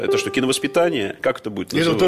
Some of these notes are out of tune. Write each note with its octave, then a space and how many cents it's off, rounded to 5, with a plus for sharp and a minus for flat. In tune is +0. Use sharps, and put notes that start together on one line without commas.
G4 +10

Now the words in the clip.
это что, киновоспитание, как это будет Это называться?